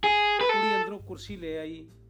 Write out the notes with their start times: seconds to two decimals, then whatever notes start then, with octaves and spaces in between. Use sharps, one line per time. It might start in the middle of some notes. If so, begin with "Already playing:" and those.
0.04 G#4
0.41 B4
0.49 A4